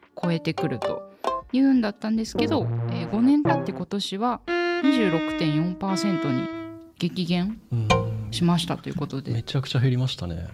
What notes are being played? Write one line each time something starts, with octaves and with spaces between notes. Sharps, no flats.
D4
G4 C5 C#5
G3 D5
E3 C5
G#2 F#3 A#3
A#2
C3 E3 C#5 G#5
F4
D#4
E4
A#4 C5 F#5 G5 A#5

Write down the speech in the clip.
超えてくると いうんだったんですけど、えー5年経って今年は 26.4%に 激減うん。しましたということで、めちゃくちゃ減りましたね。